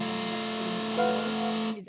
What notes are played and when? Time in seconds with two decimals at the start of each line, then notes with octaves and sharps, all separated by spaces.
0.01 A3 F4
0.97 B4 F5 F#5